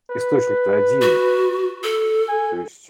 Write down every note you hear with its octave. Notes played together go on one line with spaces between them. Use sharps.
B4
F#4
A4
G#5